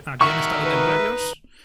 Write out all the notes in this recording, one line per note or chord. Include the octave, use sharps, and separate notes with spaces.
D#3 F#4 A#4 E5 C#6
D#4 B4